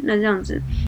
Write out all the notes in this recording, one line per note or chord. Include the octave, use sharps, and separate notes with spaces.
C4
C2 A2
F#1 D#2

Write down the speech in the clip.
那这样子，